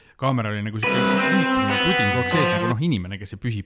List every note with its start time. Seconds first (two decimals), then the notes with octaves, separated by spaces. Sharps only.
0.84 C2 B4
1.18 C4
1.71 B3
2.32 F3